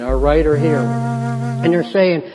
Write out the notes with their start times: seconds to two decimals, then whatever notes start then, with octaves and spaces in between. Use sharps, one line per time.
0.08 G#1
0.53 C3 A#3